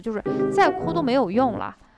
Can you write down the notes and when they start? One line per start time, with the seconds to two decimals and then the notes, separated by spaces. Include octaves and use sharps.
0.26 C3 D#3 G#3 C#4 G4
0.39 G4
0.52 G4
0.66 F#4
0.80 C#2 C#3 E3
1.34 C2 A#2 G3 A#3